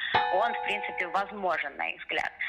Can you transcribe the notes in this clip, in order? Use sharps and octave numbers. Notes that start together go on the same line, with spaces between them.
B4 F#5 G#5 A5